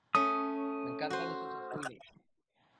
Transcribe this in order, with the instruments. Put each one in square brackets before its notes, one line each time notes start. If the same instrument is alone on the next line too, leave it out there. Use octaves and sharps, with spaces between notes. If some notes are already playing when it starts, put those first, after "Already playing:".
[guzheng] A3 C#4 [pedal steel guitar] D#6
[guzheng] F#4 C5